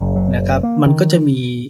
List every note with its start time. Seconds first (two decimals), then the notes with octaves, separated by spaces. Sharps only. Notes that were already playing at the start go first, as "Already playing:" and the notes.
Already playing: F#1 F#2 C#3
0.16 F#3
0.63 A#3
0.86 D#3